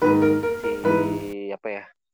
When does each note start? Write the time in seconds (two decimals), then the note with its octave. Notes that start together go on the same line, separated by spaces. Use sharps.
0.02 G#2 D#3 B4
0.22 A#4
0.43 A#4
0.63 A#4
0.84 G#2 E3 B4